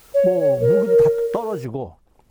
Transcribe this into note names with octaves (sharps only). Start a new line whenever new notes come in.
C#5
C#5
A#4